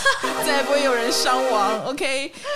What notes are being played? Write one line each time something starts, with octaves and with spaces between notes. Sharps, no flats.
C4 G4 A#4 D#5 E5